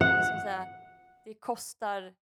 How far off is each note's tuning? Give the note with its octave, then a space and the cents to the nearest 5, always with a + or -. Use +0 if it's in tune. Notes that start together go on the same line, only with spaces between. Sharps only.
F#5 -5